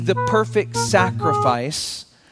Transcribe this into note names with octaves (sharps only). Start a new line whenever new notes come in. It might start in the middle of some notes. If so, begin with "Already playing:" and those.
Already playing: A#2
B4
A#2 A#4
G#2
A#4
A#2
G#4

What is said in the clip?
the perfect sacrifice